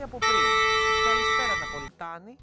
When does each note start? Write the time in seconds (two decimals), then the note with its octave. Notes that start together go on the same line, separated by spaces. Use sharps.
0.22 A4 A5 D6 A#6 B6